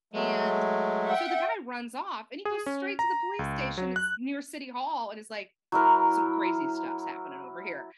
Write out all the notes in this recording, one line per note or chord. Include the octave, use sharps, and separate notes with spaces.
F#3 G#3 A3
E5 F#5 G5
G#4
C#4
A#5
C#2
F#3
F#6
F#3 E4 A#4